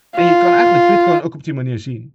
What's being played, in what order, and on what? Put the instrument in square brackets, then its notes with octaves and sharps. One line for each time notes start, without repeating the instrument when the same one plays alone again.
[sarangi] F4